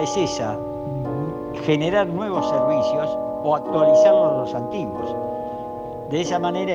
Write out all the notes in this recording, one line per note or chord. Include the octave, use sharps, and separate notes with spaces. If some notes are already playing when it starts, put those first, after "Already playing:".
Already playing: F#3 D4 G#4 B4
D3 F#3 B3 F4
G#3 B3 D4
D#3 G#3 D#4 F#4
A#2 G#3 B3 F4
D3 F3 B3 D4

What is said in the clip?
es esa, generar nuevos servicios o actualizar los antiguos. De esa manera